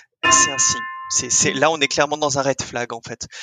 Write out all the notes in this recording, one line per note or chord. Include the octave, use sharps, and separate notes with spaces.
C6 A6 D#7 F7